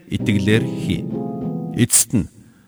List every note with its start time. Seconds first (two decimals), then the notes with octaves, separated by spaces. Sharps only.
0.19 B2 G3 C4 D#4
0.50 E3 G3 C4 E4 G#4
0.80 C#3 F3 A3
1.10 A3 C4 F4 G#4
1.41 E3 G#3 B3